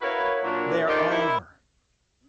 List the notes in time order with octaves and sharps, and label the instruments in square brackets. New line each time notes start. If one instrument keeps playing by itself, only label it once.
[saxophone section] E4 F#4 A#4 B4 C#5 F5
A#2 F#3 D4
D#3 D4 D#4 G4 A4 C5
E4